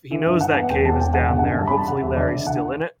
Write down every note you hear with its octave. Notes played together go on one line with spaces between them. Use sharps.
E3 E5
G2
G2 F#5
B3 F#5
E1 G5
E2 A5
E1 G5
E1 F#5
G1 F#5
F#5
F#2
G3 A5
B5
G3 A5
C#3 F#5
E1 E5
D2 D5
D2 E5
D2 F#5